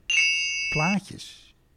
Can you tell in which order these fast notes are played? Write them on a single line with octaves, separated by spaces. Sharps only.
F7 E7 C#7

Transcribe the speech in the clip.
plaatjes,